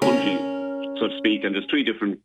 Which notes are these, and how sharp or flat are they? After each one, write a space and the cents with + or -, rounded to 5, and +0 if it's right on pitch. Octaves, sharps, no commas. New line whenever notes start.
C#4 +0 A#4 +0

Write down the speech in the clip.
country, so to speak, and there's three different